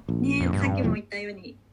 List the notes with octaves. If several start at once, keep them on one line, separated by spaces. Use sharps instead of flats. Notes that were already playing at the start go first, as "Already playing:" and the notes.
A#1
F2
G2
C2 F2 A2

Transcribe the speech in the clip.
ねさっきも言ったように